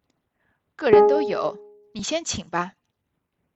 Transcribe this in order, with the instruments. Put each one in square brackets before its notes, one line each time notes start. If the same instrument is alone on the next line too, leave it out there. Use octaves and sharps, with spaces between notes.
[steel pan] G#4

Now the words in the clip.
：“个人都有，你先请吧。”